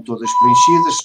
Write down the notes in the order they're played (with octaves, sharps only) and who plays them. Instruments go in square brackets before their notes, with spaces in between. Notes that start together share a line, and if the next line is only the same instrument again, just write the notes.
[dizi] B5